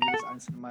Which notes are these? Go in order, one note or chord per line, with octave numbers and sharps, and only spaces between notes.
A#5
F#5
A4
C#6